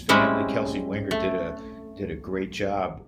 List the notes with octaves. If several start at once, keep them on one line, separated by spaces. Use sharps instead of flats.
G3 G#3 C4 C#4 E4
A3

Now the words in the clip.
family, Kelsey Wingert did a did a great job